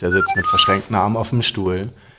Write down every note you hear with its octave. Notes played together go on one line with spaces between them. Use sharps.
F#6
F6
G5
A6
D#6